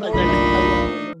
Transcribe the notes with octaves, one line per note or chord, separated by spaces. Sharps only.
G1 C2 A#2 F#3 A3 D4 D#4 B5